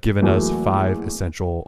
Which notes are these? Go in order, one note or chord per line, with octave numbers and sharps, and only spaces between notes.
E2 F#3 A3 A#3